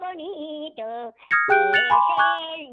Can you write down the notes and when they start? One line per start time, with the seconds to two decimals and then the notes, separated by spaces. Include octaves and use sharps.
1.31 D#6 F6 G#6 A#6 C#7
1.48 G4 G#4 G5 F#6 G6 D7
1.73 F#6 A6 C#7 F7 F#7
1.90 G#5 B5 C6 D6
2.17 G#5 C#6 D6 F#6 G#6